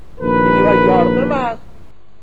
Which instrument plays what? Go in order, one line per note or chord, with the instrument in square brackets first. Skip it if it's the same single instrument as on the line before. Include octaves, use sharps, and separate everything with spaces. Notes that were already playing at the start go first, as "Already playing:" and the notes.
[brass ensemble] A#1 D#2 A#4 B4